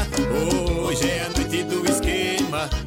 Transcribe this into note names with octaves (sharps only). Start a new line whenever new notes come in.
A1 C#3 G#3 B4
E3 D6
G#2 F#5
B3 G4 D5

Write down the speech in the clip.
Hoje é a noite do esquema.